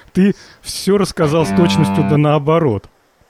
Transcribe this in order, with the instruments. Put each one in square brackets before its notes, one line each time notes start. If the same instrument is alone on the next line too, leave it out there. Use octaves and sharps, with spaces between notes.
[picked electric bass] G2